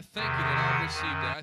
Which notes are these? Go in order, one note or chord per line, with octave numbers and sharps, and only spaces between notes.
E2 C3 D#3
F#5
F#2 D#3